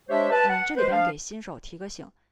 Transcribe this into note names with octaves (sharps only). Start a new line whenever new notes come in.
G#3 D4 G4 C5 C#5 E5
B4 A5
F#5
G#3 B4 C5
F3 D4 F5